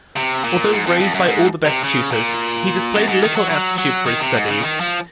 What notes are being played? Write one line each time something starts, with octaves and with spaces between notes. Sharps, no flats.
C3
A#2
G#2
F2
F2
F#2
G#2
C3
C#3
A#2
F#2
G#2
D#3
F#3
F#3
F#3
D#3
C3
G#2
C#3
D#3
F3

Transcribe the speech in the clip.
Although raised by all the best tutors, he displayed little aptitude for his studies,